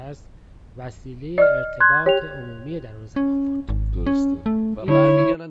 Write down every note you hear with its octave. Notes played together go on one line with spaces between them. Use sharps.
D5 D#5 F6
C6 F#6 G#6
G4 C#5 G5 F7
C#4
G#1
C#4
A3
D3 E4 C#5